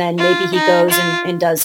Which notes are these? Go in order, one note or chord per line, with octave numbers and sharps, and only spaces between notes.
F4
D#4
F4